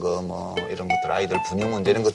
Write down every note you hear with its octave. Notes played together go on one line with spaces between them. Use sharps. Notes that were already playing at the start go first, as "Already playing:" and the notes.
A4
F#5
A5
C5
A#2